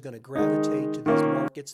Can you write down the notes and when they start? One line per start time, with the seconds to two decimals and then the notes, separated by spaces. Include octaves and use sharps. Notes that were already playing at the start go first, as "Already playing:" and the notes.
0.35 D#3 G#3 D#4
1.06 D#3 A#3 C#4 F4